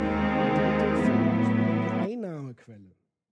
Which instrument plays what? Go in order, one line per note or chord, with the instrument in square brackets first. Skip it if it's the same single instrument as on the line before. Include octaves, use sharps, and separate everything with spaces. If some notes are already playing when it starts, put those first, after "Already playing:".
Already playing: [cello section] D#2 D#3 G#3 C4
A2 F#3 B3 E4